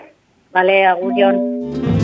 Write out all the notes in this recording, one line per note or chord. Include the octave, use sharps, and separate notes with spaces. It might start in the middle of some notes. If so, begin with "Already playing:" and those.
B3
F5
D5
B3
G#4